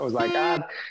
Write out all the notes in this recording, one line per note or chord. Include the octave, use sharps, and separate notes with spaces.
F4